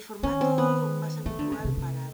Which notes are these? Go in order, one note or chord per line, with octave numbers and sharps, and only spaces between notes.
D#3 C#4
C4
B3
D#3 A3
D3
C#3
C3
C3